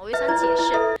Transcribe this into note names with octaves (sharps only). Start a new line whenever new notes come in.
B4 E5
E4 D5
B4
E4
A4 E5